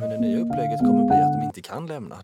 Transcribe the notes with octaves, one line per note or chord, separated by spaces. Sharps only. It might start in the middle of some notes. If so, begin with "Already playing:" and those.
Already playing: D#5
A#3
D3 F5
G#3 B3 F5
D3 F#5